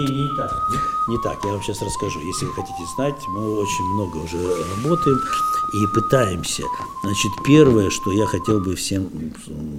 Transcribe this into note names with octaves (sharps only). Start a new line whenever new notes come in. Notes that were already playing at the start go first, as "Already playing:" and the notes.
Already playing: E6
D#6
C6
C#6
C6
B5
A#5
A#5
C6
D#6
D6
C6
G5
G5
C#6
C6
B5
C6
C6
C#6
C6
B5
A#5
A5
D6
D#6
E6
D#6
D6
B5
C6
C#6
C6
B5
C6
B5
C6
D#6
D6